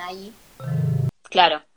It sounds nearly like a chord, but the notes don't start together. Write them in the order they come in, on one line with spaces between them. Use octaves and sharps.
C3 D#3 F3 G#2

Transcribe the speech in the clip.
ahí. Claro.